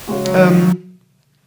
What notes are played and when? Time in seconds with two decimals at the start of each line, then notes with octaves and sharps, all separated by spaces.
0.07 C#3 G#3 F#4
0.25 F#3
0.36 D#3